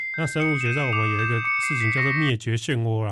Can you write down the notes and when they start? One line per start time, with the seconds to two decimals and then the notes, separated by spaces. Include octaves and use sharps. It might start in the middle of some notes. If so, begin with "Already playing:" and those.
Already playing: C7
0.14 G6
0.40 D#6 C#7
0.61 E7
0.66 G6 D#7
0.93 D6 F7
1.19 G6 E7
1.45 D6 C#7
1.63 C7
1.71 G6
1.81 B6
1.98 C#6 A#6